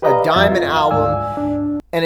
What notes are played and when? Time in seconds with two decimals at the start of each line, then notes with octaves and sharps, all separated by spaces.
0.02 G4 B4 D5 D#5 F5 A#5
0.34 F2 F#4 E5 G#6 A6
0.52 F4
0.77 F5
0.91 D2 G#2 D5 G#5 E6
1.37 D4